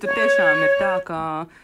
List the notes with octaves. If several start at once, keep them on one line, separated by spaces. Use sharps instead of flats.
C#5